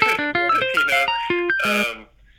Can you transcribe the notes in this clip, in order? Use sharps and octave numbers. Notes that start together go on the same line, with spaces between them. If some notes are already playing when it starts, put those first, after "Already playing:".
A4
D4
F4
E6
C5
F6
F5
A#5
F4
G6
G#3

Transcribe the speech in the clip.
yeah. you know, um,